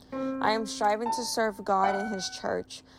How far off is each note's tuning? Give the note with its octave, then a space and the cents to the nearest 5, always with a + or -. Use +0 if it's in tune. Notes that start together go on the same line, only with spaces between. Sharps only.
C4 +25
A5 +35
F#5 +25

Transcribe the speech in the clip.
I am striving to serve God in His church.